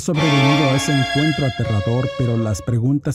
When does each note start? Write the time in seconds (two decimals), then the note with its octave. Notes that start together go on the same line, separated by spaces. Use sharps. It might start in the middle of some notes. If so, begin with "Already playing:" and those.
0.16 A3 C#4 D#4 F5 C#6 D6
0.74 F5 G#6
1.64 C#5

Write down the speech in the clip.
sobrevivido a ese encuentro aterrador, pero las preguntas